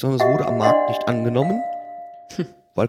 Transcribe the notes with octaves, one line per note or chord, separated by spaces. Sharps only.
F#4 G4 D#5 E5 F#5
D4 D5 D#5 F#5 C6
F5